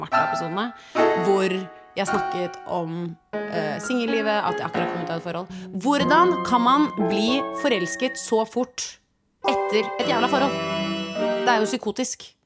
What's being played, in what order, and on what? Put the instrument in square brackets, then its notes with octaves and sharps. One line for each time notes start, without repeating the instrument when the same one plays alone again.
[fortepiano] E5 G5 A5 E6 F6
D#4 E4 F#4 G#4 A4 D#5
F#4 G5 F6
G#3
G#3
F6
C#4
G#4
A#1
[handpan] F#3
[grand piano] F3 C4 [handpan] F#3 F#4 D#5 [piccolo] C6
[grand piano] E4 A4 G5 [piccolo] G#5
[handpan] C#5 [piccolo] C#6
[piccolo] A#6
[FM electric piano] G4 B4 D5 [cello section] C5
[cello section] F#2 E3 G3 [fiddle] E5 F#6
[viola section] A#3 D#4 G4 [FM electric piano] D#5